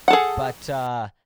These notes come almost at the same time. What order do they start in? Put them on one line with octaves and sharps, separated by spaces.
F#5 A4 G#4